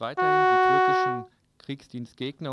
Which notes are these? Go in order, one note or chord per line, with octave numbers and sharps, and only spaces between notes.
F#4